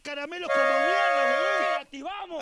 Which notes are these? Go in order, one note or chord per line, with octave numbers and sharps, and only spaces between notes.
C#5 D#5 F5